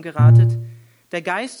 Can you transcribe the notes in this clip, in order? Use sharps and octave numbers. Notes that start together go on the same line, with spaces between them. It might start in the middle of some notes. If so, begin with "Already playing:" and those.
A#2